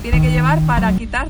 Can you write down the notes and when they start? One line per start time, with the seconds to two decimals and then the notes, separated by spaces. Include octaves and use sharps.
0.13 D#3
0.77 F#3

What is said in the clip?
tiene que llevar para quitar